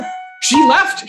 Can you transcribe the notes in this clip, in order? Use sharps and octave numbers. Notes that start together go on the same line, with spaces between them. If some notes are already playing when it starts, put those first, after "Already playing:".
Already playing: F#5
A#5